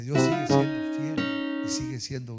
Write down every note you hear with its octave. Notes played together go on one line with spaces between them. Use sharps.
C3 E4 F#4
D#4 F4
C#3 C#4 D#4
C#4 D#4